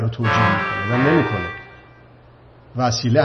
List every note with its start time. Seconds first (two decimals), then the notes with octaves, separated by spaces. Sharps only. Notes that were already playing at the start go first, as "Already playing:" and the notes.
0.23 F2 D3 G3 C#5
0.57 G4
0.90 F#2 D#3 F#3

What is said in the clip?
رو توجیه می‌کنه. نه نمی‌کنه. وسیله